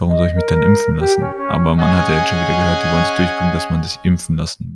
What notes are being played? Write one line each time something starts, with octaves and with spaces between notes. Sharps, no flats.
D#5
A#4
G4
C#4
C#4
C#4 G#4 D#5 F#5 G#5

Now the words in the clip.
warum soll ich mich dann impfen lassen?“ Aber man hat ja jetzt schon wieder gehört, die wollen's durchbringen, dass man sich impfen lassen